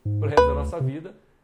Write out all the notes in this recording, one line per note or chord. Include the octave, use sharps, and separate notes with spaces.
G#2
D2 B4
C3